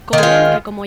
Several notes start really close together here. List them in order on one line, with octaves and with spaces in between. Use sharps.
D#3 G#3 F4